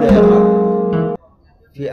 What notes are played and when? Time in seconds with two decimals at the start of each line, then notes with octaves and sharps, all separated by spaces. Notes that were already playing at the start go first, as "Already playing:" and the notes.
Already playing: A#3
0.09 G3
0.15 F#3 G#3
0.92 E3